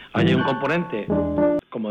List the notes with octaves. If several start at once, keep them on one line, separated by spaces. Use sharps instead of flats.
G#2 D3 E3 G3
A5 C#6 F#6 G6
E2 G#3 D4
F3 D4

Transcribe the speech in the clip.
hay un componente, como